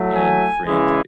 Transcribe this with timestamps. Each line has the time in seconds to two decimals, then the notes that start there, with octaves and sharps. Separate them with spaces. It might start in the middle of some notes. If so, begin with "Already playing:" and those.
Already playing: A2 F#3 A3
0.16 G#5
0.66 C#3 E3 G#3